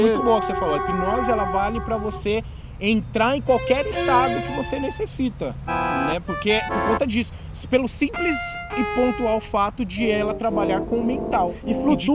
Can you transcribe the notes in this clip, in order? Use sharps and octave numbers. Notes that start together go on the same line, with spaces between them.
F#4 G4 F#5 C#6
C5
F4 C#5 F5
A5
F3 B3 E4 G5 G#5 E6
D5
F#5 A5
C4 E4 F4 A4 C#5
F5
G#4
D#2 D3 G3 G#3 G4 D#5
G2 E3 B3 E4 F#4 A4
E2 G2 C3 A3 A#3 F4
D2 G#2 F3 C4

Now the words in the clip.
ser. muito boa que você falou. A hipnose, ela vale para você entrar em qualquer estado que você necessita. Né? Porque, por conta disso, pelo simples e pontual fato de ela trabalhar com o mental. E de que o